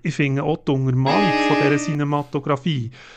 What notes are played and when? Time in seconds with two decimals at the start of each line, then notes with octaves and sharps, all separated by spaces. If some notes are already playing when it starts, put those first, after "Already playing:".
1.07 D4 D#4 G#4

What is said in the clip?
Ich finde auch die Untermalung von dieser Cinematografie,